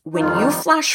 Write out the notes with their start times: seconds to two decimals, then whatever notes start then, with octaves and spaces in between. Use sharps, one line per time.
0.14 D#4
0.18 F2 D#3 F3 G3 F4
0.33 D#3 D#4